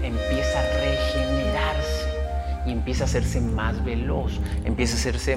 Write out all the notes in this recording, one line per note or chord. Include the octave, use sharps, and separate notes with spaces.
C5 D#5
G#3
A#4
F5
A1
A1 G#2
G2 D3
B1 F2
F1 G#2
A#3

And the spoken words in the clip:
empieza a regenerarse y empieza a hacerse más veloz, empieza a hacerse